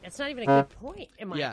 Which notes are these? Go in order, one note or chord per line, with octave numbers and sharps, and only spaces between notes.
C#3